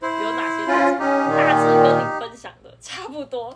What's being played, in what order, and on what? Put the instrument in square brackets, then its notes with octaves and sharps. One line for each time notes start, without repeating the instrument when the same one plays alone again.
[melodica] E4 C5
[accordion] C#4 F4
[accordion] C#4 [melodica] D#4 G4
[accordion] A#2 D#3